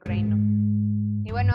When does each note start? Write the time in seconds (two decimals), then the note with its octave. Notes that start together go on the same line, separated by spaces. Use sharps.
0.06 G#2
1.28 G2